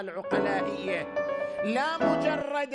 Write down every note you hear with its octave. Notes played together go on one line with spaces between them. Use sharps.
C#5
E2 D3 G3 C#4 E4 B4
C#5
D5
D5
C#5
D5
D5
C#2 C#3 E3 B3 E5